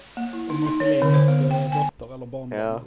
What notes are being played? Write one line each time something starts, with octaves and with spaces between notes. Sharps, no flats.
A#3
E4
D#4
D#4
C#5
D3
C5
B3
G5
G#5